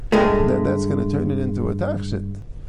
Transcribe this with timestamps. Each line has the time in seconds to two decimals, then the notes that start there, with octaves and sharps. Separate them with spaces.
0.12 G2 G#3 A3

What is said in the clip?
that that's going to turn it into a tachshit.